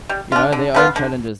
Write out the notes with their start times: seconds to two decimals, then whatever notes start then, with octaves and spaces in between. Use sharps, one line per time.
0.09 G3
0.32 D4 F4
0.52 D3
0.74 F3 B3 F4
0.96 D3